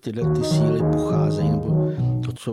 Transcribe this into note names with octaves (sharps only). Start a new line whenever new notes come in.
D#2 F#4
D#4
D#3 F#3
F#4
D#2 D#4 G#4
D#3 F#3
D#2
D#3 F#3
B1